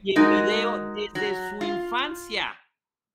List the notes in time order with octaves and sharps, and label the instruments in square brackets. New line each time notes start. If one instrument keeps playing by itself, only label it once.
[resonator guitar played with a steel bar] G#3 D#4 F#4 A#4
F#3
F4